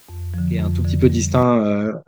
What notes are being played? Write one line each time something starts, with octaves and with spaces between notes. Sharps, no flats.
F2
D3 F3
F2
D3 F3
G3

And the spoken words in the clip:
qui est un tout petit peu distinct euh,